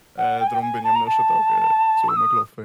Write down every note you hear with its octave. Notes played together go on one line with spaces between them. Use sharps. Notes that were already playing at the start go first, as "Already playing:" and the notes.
F#5
G5
G#5
G5
G#5
A5
A#5
A5
E6
D#6